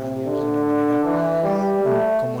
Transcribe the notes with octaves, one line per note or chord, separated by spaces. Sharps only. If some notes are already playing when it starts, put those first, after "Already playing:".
Already playing: C3
D3
E3
G3
A3